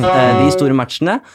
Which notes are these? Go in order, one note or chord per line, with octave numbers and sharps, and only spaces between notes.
F#3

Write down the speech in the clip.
Eh, de store matchene,